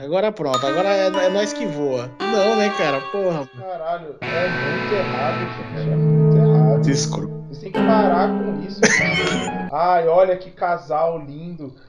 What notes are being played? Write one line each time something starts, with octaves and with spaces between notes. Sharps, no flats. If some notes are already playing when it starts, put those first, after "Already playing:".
D#6
D#4
D4 B5
G4
C#5
B2 A3
D#3 A3
G3 G#3 C4 A4
E2 D3 F3 C#5 D#5
F#4 A4 A#4
F#3 B3
G#5